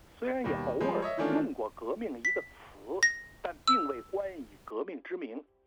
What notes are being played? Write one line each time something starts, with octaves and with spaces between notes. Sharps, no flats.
D#2 B2 G3
F3 G3 G#3
C#5 D#5 E5
D#3 E3 A3 C#4 D4 F4
B6
A#6
E6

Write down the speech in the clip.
虽然也偶尔用过“革命”一个词，但并未冠以革命之名。